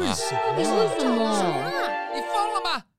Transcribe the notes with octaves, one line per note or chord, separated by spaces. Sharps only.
G4 A#4 E5 A5
G4 A#4 C#5 E5
E4 A4 D5
F4 C#5 G5
D4 G4 D5 F5 A5
F4 A#4 D5 A5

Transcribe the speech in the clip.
为什么？到底为什么？什么啊？你疯了吗？